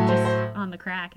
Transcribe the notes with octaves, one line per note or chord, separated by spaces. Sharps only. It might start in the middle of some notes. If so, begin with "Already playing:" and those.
Already playing: A2 F#3 A3
C5
C5